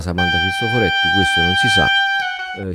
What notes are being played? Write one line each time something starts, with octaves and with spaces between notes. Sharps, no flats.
G5
F#5
F#5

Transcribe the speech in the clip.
Samantha Cristoforetti, questo non si sa. Eh,